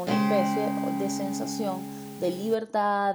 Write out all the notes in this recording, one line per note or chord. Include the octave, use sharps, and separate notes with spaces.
C#3 G#3 G4 C5